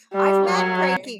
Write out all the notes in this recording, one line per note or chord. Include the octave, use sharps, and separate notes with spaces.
G3
F#3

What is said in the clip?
I've totally. met cranky